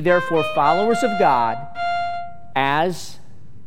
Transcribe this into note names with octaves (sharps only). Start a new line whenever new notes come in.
C5
D#5
F5
F5
F5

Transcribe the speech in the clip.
therefore followers of God as